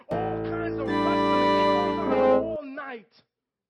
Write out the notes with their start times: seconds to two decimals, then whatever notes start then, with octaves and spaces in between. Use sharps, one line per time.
0.11 A1
0.87 G3 D4 D5 B5 A6
2.08 G#3 C4